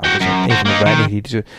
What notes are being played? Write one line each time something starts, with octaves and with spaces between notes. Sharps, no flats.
F#4 G5
F#2
F#4 C5
A#3 D#4
D#3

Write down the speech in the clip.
Dat is eigenlijk een van de weinigen die, die,